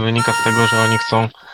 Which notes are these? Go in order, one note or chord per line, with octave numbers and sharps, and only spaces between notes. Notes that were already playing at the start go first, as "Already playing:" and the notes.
A#5 F6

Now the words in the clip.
wynika z tego, że oni chcą